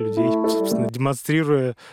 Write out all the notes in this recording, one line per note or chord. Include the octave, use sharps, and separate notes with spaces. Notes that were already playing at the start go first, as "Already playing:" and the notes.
Already playing: A4
G3
A3 E4
A4
G3
A3